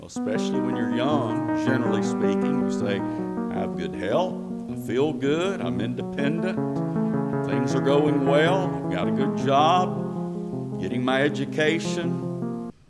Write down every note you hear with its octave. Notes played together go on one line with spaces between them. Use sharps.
B3
G3
D#4
B3
D#4
A#2
D#4
D#4
A#2
G3
B3
G3
B3
G3
A#2
D#4
F#3
A#3
F#3
F#3
D#4
A#3
F#3
A#3
B2
B2
B2
F#3
A#3
B2
F#3
F#3
A3
A3
C#3
E3
A3
C#3
C#3
C#3
E3
E3
C#3
E3
C#3
C#3
E3
A3
G#3
C3
C3
G#3
F3
F3
G#3
C3
G#3
C3
G#3
G#3
C3
G#3
F3
C3
F3
A#3